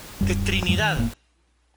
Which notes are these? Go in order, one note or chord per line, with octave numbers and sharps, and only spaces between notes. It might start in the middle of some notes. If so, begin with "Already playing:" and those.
D1 F#2 G3
E2 G2 F#3 G#3
D#3
F1 A2 A#3